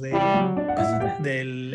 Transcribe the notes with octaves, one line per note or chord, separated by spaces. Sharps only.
E3 G3 E4
F#3 F#4
D4 D5
F#5
E4 E5
F#5
G4 G5